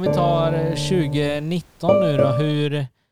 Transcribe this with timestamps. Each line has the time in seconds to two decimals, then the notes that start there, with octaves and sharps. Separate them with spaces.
0.06 D#2 D3 D5
1.89 D5
2.19 D5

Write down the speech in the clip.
vi tar 2019 nu då, hur